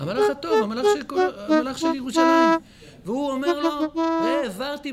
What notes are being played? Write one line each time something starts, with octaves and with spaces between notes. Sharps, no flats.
G#4
A4
G#4
F#4
D#4
E4
E4
F4
E4
D#4
E4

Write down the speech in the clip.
המלאך הטוב, המלאך של, כל, המלאך של ירושלים. והוא אומר לו, ראה העברתי